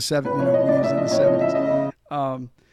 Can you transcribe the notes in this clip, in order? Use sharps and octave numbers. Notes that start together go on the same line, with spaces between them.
A2 B4
F3 C#5
F3 D#5
A2 D5
A2 E5
F3 D#5
A2 C#5
F3 D#5
C#3 E5
C#3 D#5
C#3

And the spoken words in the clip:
seven, you know, when he was in the '70s. Um,